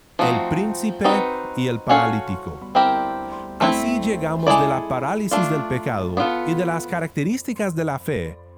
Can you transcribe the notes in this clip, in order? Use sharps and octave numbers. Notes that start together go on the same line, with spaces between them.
F3 A3 C4 D#4 F#4
C4 D#4 F#4 B4
C#4 F#4 A4 C#5 F5
C4 E4 G4 A#4
A3 C4 E4
G#3 C4 E4 A4 D5
A3 D4 F4
B3 D4 F4 A4